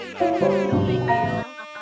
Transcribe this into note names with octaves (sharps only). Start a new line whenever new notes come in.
E4 F4 C#5 F5
G3 C5 C#5
B1 G2 F3
B2
F5 A#5 A#6
A1